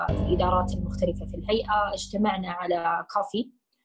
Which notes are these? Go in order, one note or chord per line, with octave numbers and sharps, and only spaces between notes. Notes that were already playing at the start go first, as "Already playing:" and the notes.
G1 D#2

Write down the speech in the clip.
في الإدارات المختلفة في الهيئة. اجتمعنا على كافي.